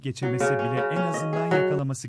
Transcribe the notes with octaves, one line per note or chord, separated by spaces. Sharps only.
F#3
C#3
C#4
C#3
C#4
D#5
G#4
F#3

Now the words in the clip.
geçemese bile en azından yakalaması